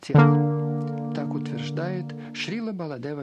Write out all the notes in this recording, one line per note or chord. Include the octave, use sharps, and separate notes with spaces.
D3 A#3